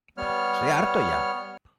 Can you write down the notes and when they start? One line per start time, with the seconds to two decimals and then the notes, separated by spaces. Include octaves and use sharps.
0.17 G3 B3 C#5 F6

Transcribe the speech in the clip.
Estoy harto ya.